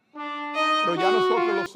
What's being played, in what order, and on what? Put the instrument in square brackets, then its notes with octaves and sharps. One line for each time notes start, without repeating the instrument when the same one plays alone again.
[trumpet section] D4
[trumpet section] D#4 [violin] D#5
[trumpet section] F#4
F4